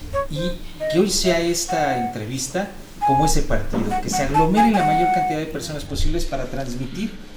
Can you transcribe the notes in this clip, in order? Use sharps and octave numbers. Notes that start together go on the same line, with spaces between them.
C#5
C5
D#5
E5
F#5
G#5
F#5
F#5
A5
G#5
G#5
F#5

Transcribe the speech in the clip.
y que hoy sea esta entrevista como ese partido, que se aglomeren la mayor cantidad de personas posibles para transmitir